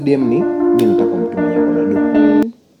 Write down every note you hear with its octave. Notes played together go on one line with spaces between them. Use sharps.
D4
F4
D4
F4
F4
A#3
A#3
D4
A#3
A#3
D4
D4